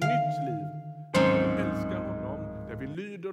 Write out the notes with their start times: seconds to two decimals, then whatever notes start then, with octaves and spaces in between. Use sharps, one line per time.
0.02 D3 D#3 F5
1.14 D1 F2 G#2 D#3 F#3 C#4 C5